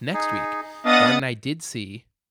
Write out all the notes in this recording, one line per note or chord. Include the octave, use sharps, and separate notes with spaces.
D#4 G#4
B3 D4 D#5 F5 F#5 D#6 A6